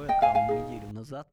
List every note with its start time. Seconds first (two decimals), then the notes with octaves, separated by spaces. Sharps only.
0.09 D#5 G5
0.22 F5 G#5
0.35 F5 G#5
0.48 D#4 G#4